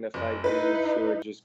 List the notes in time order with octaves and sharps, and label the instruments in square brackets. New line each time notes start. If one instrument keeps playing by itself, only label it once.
[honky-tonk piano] F#1
[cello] D#4 E4 [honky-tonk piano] B4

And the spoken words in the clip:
to fight dudes who are just